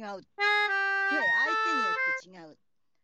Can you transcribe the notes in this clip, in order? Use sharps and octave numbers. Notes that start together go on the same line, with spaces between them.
G#4
G4
A#5
A4
C5